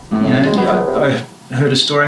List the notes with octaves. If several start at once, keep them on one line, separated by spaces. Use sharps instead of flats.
A2
G#3
B3
C#2
C3